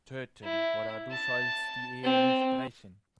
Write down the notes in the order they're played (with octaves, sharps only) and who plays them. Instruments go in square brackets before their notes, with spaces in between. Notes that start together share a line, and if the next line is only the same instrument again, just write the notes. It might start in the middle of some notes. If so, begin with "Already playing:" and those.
[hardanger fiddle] E4
A5
C4